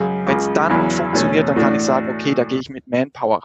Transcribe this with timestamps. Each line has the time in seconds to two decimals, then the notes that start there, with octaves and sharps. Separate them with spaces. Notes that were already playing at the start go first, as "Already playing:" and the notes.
Already playing: F#2 C#3 G#3
0.27 C#2 C#3 G#3
0.69 E2 C#3 F#3 B3 E4
1.13 E2 B2 A3 C#4
1.56 A2 E3 A3 D4 F#4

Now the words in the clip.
Und wenn es dann funktioniert, dann kann ich sagen, okay, da gehe ich mit Manpower